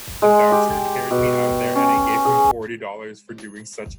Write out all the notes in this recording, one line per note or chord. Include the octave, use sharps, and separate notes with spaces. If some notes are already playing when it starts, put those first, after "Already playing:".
G#3
G4
B2
C#4
G#4